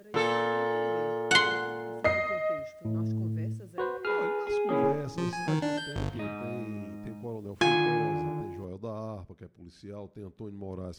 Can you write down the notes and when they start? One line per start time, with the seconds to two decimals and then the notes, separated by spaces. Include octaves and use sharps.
0.14 A#2 A4
1.31 F#5 C6
2.04 D#5 C7
2.85 A2
3.78 F#4 B4 C5
4.05 G#4 B4 F6
4.47 G#4
4.69 E3 A#3 C#4 G#4
5.18 F3
5.33 G#5
5.48 D#3
5.62 D4
5.77 G6
5.96 G1
6.19 G#2 D#4
7.61 D3 D#3 F4 G#5